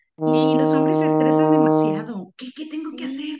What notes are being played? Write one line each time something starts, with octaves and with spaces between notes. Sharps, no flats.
D#3